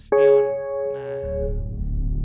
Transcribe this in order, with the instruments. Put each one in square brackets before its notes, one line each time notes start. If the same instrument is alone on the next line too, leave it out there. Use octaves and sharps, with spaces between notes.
[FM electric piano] G#4 C#5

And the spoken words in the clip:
spion. Nah